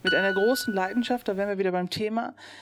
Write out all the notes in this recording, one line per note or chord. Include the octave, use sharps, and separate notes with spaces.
F#6